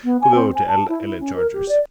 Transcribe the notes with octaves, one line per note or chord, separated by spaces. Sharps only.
B3
G#5
C4
G#5
A5
E4
E4
C#4
A#4
G4
D5